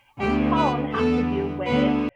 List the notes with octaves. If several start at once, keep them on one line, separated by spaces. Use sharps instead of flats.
D2 D3 B3 G4
B4
E2 D3 B3 A4
D2 D3 B3 B4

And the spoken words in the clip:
And tone has to do with